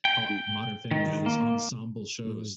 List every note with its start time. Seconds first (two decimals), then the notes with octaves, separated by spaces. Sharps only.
0.05 G5
0.91 D#3
1.26 A#3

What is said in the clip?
all, mm. Modern Family, yeah. all these ensemble shows mm.